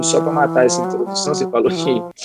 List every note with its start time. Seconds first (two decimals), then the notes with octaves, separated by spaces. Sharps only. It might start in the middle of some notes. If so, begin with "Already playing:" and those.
Already playing: E3
0.63 F3
0.84 F#3
0.99 G#3
1.04 G3
1.24 F#3
1.65 F#3
1.76 E3
1.85 F3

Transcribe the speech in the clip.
E só para matar essa introdução, você falou que